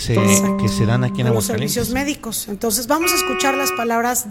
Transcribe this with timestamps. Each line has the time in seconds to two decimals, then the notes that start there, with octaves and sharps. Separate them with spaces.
0.17 G3 C6
3.01 F#4 D#6 C#7 D#7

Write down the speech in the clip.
se, que se dan aquí en Aguascalientes. Los servicios médicos. Entonces vamos a escuchar las palabras